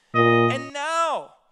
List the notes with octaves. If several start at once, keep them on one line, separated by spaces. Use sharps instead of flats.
A#2 D#5